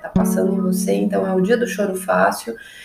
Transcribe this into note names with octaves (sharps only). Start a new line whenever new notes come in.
F#3 A3